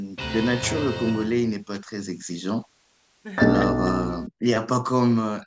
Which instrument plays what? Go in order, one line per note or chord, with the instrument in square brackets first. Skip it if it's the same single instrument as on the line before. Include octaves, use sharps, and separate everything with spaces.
[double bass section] D2 [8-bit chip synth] C3 A#5 F#6 [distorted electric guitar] C5 B5
[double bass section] F2 [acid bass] A2
[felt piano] B1 A6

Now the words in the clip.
de nature, le Congolais, il n'est pas très exigeant. Alors, euh, il n'y a pas comme...